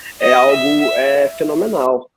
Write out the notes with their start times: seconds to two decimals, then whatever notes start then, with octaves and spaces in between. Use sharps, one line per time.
0.21 D#5
0.51 E5
0.81 E5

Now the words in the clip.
é algo é, fenomenal.